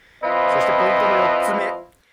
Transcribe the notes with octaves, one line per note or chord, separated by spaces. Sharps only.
F3 C4 E4 F4 B4 D#5